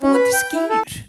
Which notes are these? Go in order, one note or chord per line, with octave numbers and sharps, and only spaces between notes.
C#4
B4
G5
E4
A4